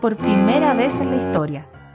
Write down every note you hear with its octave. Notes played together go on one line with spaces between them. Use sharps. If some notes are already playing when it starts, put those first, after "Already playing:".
F2
F#2